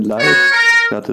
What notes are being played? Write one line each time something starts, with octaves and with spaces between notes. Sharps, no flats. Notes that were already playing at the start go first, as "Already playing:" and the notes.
B3 F#4 C#5
A#4